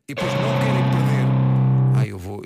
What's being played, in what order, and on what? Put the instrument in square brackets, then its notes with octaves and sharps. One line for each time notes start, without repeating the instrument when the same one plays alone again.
[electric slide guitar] C3 G3 A#3 A4 C5 C#5